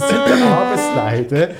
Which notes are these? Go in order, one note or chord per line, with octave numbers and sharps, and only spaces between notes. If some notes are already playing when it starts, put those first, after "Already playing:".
Already playing: C#4
B3
D4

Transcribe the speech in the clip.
Seite runtersliden